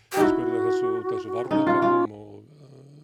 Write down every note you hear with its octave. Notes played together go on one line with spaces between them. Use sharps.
G4
D#4 E4 F#4
C4
C#4 D#4
F4
F4